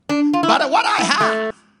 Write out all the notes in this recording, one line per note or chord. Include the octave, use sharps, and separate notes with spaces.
D4
F4
E4
E4
A3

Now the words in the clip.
But what I have,